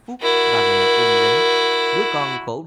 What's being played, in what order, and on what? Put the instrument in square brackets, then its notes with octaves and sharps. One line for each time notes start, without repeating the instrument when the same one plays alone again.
[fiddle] E4 F#4 [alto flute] A#4